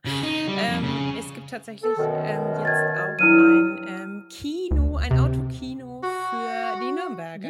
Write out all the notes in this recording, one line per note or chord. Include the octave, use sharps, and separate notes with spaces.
C#3
D#4
G3
F2
C#3
A4
F#2 B2 D#3
G#6 A6
G2 F#3 E4 F6 D#7
D2
C3
F#4